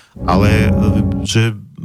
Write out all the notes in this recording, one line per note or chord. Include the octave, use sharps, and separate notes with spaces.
F1 B1 F#2 D3 G3 C#4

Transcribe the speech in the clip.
ale e, že